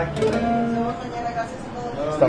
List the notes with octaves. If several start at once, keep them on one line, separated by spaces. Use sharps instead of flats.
A3
A4
D#4
A#3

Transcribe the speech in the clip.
aquí. Hasta